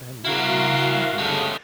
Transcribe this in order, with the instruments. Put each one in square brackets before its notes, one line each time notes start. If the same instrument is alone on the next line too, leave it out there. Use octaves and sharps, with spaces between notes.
[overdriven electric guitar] E4 A#4 [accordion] F#4 F5
[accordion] C#3 G#3 A3 [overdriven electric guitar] G4 A4